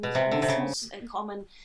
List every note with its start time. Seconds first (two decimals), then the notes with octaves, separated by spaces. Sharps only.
0.03 B2
0.15 C3
0.31 D3
0.42 C3
0.48 C#3